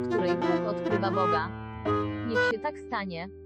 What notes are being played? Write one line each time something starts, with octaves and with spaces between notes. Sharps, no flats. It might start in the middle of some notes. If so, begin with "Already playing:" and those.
Already playing: B2
F4
F3
F4
F3 E4
E4
A2 F4
F4
G#4
G#2 G#4
B4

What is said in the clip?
której Bóg odkrywa Boga. Niech się tak stanie.